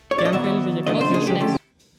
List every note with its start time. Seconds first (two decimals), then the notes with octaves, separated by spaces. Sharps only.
0.11 C#5
0.18 D5
0.25 D#5
0.32 D#3 F#3 B3 E5
0.87 C#3 F#3 A3 D4 D#5
1.01 C5
1.14 G#4
1.27 G4
1.40 D3 F3 A3 C#4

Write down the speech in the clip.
Και αν θέλετε για κάτι Όχι πιο